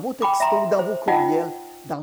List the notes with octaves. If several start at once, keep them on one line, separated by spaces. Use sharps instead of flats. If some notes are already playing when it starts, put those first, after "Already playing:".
G5 B5 D6
E5 A#5 C6
G#4 C5
D#4 F4 D#5 F#5 G5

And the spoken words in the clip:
vos textos, dans vos courriels, dans